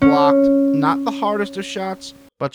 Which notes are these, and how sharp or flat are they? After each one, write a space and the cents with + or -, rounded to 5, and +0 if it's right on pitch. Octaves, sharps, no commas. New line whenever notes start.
C#4 -5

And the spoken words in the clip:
blocked. Not the hardest of shots, but